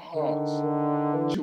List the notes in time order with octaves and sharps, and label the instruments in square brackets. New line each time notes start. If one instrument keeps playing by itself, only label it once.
[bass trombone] D3 [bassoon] D#3
[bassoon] D#3
E3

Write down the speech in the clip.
hearts, to